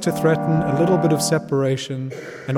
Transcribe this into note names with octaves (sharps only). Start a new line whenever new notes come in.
D#3 G3 A#3 D4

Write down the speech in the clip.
to threaten a little bit of separation, and